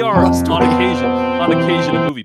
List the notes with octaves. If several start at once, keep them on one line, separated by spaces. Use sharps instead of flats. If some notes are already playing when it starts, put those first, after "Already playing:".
Already playing: C3
F2
B3 C4
B3
E3
E3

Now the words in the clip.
are Must on we? occasion on occasion a movie